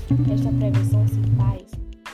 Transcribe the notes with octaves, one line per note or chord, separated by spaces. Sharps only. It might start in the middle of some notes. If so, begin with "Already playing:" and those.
B2 C#4
D4
B2 C#4
B2
A2
A2
A2
B2